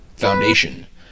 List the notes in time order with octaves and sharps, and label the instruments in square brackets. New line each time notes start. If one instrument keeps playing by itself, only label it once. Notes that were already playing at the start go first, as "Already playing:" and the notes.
[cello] B4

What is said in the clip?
foundation